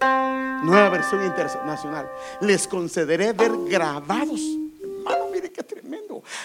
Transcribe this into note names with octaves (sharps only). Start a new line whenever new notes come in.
C4
D5
C#3 A3 C#4 F4
D#4
G4
C5 C#5 F5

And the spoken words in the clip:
Nueva versión internacional. Les concederé ver grabados. Hermano, mire qué tremendo.